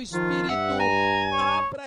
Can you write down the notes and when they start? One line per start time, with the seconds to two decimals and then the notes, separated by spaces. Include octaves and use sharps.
0.13 D#3 F3 F4
0.49 G2 E5 F#5
0.80 G#5 A#5
1.33 C#5